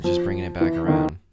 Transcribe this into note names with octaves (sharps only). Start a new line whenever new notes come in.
F3
E3
D3
D#3